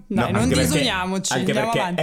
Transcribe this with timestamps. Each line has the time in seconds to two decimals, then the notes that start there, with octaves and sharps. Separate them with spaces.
0.19 B2
0.29 A2
0.40 E2